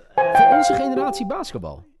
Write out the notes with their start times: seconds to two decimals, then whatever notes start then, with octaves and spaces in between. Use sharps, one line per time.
0.18 C5 G#5
0.35 G5
0.43 C5
0.52 F5
0.70 G4
0.96 G4